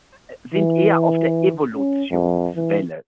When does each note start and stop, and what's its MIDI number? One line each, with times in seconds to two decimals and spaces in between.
0.54 1.55 52
1.75 2.04 61
2.12 2.49 41
2.56 2.81 52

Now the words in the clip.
sind eher auf der Evolutionswelle.